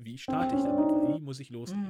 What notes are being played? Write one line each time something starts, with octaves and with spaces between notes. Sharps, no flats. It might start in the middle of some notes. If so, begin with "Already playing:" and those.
C4
C4
C#4
D4
D#4
D4